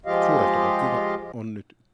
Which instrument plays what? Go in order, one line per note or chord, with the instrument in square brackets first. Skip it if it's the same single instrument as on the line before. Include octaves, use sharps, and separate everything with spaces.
[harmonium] F3 G#3 F4 G4 D#5 F5